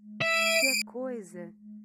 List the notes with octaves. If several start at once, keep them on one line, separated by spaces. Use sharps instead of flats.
E5 D7 D#7